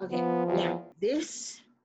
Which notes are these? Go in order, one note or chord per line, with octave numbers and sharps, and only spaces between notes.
F3 B3
E2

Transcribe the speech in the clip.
Okay. Now, this